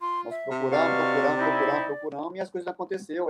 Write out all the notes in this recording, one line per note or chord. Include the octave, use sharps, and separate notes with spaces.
F4 C6
E5
C3
B2 D5 F5 C#6
C4 D#4 E4